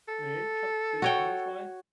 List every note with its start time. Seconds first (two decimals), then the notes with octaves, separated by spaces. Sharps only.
0.08 A4
1.02 F#4 C#5 G5